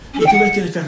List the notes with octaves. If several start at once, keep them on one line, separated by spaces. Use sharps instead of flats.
C#4
A4
G5
F#5